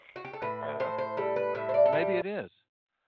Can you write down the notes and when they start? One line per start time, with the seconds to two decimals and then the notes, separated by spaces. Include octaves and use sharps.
0.16 F#4
0.25 G4
0.33 A4
0.42 A2 B4
0.80 A2 C5
0.98 C5
1.17 G3 A4
1.36 B4
1.55 A2 E5
1.69 C5
1.74 D5
1.86 A4
1.92 G3 G4